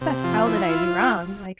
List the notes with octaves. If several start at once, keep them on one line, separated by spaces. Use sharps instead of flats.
C3
F3
E4
F4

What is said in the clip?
the hell did I do wrong? Like,